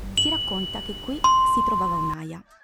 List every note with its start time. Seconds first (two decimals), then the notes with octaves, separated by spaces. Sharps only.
0.18 F#7
1.24 C6